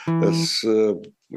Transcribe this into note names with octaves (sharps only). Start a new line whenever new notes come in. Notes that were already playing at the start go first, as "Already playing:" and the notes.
E3